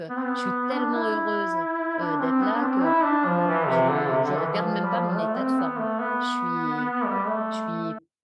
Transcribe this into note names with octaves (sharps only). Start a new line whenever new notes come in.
B3
C4
B3
D4
E4
D4
C4
B3
D4
C4
E4
D4
F3
E3
C3
D3
C3
D3
E3
F3
G3
F3
A3
C4
B3
A3
B3
G3
A3